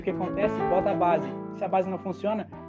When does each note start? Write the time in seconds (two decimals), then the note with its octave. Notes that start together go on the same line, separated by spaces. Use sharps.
0.10 E3
0.27 C#4
0.43 A3
0.60 G4
0.77 E3
0.93 E4
1.10 G3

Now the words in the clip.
o que acontece? Bota a base. Se a base não funciona,